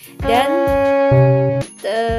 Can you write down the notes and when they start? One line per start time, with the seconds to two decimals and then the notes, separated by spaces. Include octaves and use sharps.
0.22 C#4
1.11 C3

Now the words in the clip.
dan te,